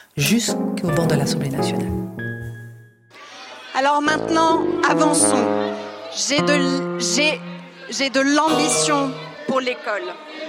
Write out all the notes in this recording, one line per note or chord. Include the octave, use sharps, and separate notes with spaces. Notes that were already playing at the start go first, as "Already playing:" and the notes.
G#3
F#3 G#3 A#3 C4 C#4
C2 F4 D5 D6 A6
D#3 E3 G3 G#3 A#3 B3
A#2 F#3 E4 G#4
A#2 G#6
A1
G1 D#4 F4 F#4
E3 D4 D#4
G#2
E5
F3
D#3 B3 D4 D#4 F#4 G4
D#3 E5 D6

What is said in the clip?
jusqu'au banc de l'Assemblée nationale. Alors maintenant, avançons. J'ai j'ai j'ai de l'ambition pour l'école.